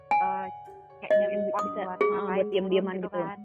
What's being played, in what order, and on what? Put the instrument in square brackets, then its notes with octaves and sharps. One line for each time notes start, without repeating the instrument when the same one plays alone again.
[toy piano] G#5
D#5
D#6
G#4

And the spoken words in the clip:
eh, kayak nyari spot bisa buat ah, ngapain buat diam-diaman turun gitu, kan.